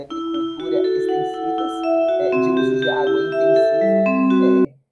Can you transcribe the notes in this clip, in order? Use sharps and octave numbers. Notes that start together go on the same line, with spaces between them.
E4
E4
F#4
A4
F#5
E4
E4
E5
F#4
C4
G4
G4
E4
E5
A4
G3
C4
F#4